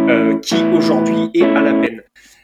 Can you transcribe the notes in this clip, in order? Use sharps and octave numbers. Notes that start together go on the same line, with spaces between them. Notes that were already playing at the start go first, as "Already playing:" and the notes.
Already playing: A2 E3 C#4 E4
A2 E3 B3 E4
B2 A3 C#4 E4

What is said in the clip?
qui aujourd'hui est à la peine